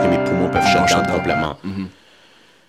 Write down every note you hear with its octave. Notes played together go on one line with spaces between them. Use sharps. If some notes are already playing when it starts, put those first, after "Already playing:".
Already playing: C3 G3 D4 F5
G5
F5
F5
F5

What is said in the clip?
que mes poumons peuvent shut down complètement.